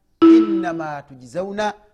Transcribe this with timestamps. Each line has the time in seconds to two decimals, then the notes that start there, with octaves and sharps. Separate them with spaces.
0.22 E4